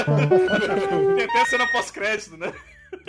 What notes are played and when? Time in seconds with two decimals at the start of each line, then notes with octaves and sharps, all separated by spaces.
0.07 D3
0.31 F#4
0.48 F#6
0.69 G4
1.29 A#5
1.45 A#6